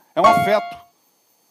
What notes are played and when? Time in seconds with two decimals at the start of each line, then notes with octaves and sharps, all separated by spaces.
0.24 F5 C#6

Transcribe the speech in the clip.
é um afeto